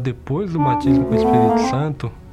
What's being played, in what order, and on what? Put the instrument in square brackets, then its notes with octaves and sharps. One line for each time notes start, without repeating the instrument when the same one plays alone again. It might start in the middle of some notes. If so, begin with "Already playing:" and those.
[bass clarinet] D4
[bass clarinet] D2 [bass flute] C#4
[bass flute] A3
[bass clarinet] B3
A#3
C4